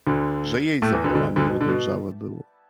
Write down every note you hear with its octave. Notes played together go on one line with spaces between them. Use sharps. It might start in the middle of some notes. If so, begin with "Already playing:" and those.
D2 D3
A2 A3
E2 E3
D2 D3
B2
D2 D3
D2 D3
B2
D3
B2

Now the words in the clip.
że jej zachowanie niedojrzałe było.